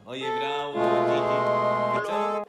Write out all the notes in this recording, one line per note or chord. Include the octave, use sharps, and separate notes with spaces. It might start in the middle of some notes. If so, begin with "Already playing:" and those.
A4
B2 G#3 A3 F4
C6
G#3 A4